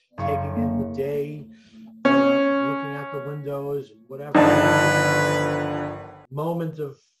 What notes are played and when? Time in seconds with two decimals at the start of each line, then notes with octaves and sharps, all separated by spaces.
0.18 F#1 C#6
0.57 A#3
2.05 C#4
4.35 G1 D3 D#3 F3 D#4 B4 A5